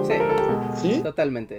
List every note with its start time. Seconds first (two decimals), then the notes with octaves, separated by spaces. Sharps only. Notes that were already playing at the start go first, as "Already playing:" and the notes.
Already playing: D3 F3 G#3 G4 C5
0.11 A4
0.20 A#4
0.29 A4
0.39 G4
0.49 B2 G#3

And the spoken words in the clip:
Sí, ¿Sí? totalmente.